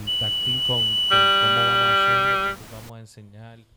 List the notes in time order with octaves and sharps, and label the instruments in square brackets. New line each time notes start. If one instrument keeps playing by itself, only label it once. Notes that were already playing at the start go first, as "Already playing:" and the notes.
[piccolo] F#7
[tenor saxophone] G3